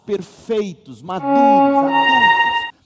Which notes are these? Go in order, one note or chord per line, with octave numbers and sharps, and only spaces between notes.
C#4
A#5